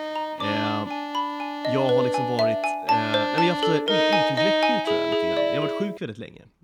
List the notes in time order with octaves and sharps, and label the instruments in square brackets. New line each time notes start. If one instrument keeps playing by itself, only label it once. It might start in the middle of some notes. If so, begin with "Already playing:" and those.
Already playing: [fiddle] D#4
[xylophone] A#5
[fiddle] D4 [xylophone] D6
[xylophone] D6
[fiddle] D4 [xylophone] G#5
[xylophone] B5
G#5
D#5
B4
G#5
E5
G#5
[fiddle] D4 [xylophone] A5
[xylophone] C5
A5
A4
[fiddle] D#4 [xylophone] A#4
[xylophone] G#5
[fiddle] D#4 [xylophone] D#5
[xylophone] G#5
[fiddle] E4 [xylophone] G#4
[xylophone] G#4
D5
G#4